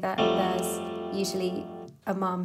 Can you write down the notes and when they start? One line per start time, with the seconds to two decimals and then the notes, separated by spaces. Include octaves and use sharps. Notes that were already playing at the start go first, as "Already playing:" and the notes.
0.18 F2 F#3 G3 A3